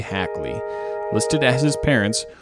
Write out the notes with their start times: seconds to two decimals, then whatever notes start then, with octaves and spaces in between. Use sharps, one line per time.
0.08 G#4 A#4 D#5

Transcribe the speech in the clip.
Hackley. Listed as his parents